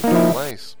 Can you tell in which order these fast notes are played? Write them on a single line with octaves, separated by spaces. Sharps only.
A#3 D#4 F3 E4